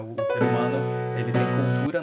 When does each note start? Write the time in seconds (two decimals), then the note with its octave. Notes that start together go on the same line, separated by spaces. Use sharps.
0.18 C#5
0.29 B4
0.41 B2 F#3 B3 A4
1.34 B2 F#3 B3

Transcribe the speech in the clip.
O, o, ser humano ele tem cultura,